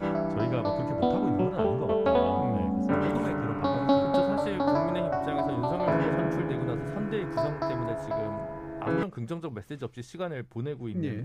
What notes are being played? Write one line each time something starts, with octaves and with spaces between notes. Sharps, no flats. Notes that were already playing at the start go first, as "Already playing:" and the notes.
Already playing: G2 E3 G3
E4
E4
D4
B3
F#3
A3
G3
A3
C#4
B3
F#1 F#2 D3 G3
C#4
C#4
C#4
D4
C#4
D4
E4
F#4
E4
D4
D4
D2 C#3 E3 E4
E4
E4
E4
C#3 E3